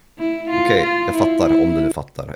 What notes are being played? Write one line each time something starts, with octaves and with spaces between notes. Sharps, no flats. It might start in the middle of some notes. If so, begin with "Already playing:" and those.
E4
F4
F4
E4
E4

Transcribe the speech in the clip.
okej, jag fattar om du nu fattar.